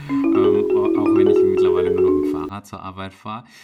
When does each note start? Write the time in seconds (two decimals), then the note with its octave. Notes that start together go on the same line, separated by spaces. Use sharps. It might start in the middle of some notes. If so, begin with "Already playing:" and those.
0.09 C#4
0.24 E4
0.35 F#4
0.44 G#4
0.55 G#4
0.70 F#4
0.85 E4
0.95 D4
1.06 E4
1.16 F#4
1.26 G#4
1.36 F#4
1.57 F#4
1.67 G#4
1.77 A4
1.87 G#4
1.98 F#4
2.08 D4
2.23 D4